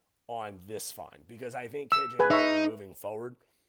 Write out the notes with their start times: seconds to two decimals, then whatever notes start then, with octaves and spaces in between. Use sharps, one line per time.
1.92 E6
2.19 G#4 B4 G#5
2.31 D#4 E5 C#6